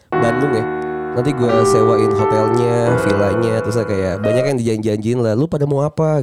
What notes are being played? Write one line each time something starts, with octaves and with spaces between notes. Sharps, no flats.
D#2 D#3 F#4
G4
A4
F#2 E3 B4
C5
B4
D#5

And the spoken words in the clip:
Bandung ya. Nanti gue sewain hotelnya, villanya, terus kayak banyak yang dijanji-janjiin lah, lu pada mau apa